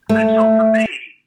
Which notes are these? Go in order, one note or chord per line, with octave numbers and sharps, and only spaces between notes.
A3